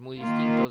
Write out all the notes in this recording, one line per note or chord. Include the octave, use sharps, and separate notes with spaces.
D#3 A#3 F4